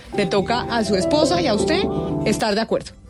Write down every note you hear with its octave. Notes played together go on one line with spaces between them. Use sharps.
D3 G4 G5
E1
G4 G5
E2
E1 E5
D5
E4 E5
D3
C4 C5
E1
A4
D2 G3 G4
D2
E3 E4
D3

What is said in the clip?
Le toca a su esposa y a usted estar de acuerdo.